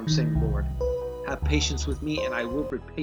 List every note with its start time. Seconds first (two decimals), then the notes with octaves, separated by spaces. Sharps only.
0.07 D#3
0.35 C2
0.81 B4
1.42 D2
2.17 C5